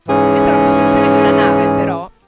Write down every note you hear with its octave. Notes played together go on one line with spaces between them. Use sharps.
G#2 E3 C#4 G#4